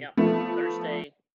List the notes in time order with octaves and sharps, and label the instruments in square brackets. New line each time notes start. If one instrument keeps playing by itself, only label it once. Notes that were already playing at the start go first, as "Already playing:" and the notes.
[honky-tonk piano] F3 A3 B3